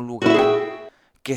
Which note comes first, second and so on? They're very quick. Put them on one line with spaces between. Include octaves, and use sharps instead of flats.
F#4 E4 E5 G#4 G5